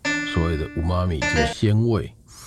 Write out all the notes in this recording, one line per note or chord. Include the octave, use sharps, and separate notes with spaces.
D4
D4
A#3